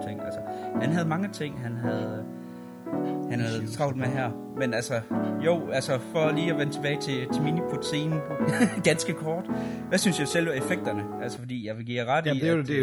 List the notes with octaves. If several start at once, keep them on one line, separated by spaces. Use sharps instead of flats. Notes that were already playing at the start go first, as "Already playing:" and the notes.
Already playing: G#2 G#3 C#4 E4 D5 F#5
E5
F#4
F#4
A2 F#3 A3 D4 E4
B2 F#3 B3 E4
E4
D3 F#3 B3 D4 F#4
B2 G#3 D4
A4
A2 F#3 A3 D4
D3 G#3 D4 F#4
E4
E4
E4
F#4
G#4
A4
E2 B2 A3 E4 G#4
F#4
B4
A4
B4
C#5
C#5
A2 E3 A3 E4 B4
B4
E2 B2 A3
G#4
F#4
G#4
A4
G#2 G#3 D4 A4
G#4
F#4